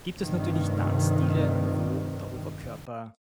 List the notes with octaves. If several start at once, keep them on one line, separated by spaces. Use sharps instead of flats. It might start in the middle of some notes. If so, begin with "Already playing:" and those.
F1 G2 C3 D#3